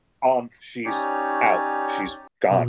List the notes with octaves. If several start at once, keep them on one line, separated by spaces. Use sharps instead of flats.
C#4 D#4 G4 C#5 D5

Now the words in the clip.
Um, she's out. She's gone.